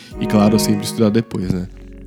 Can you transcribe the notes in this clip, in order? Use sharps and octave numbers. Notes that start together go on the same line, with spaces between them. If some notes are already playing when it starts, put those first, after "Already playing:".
D#3 G#3 D#4 F#4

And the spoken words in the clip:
e, claro, sempre estudar depois, né?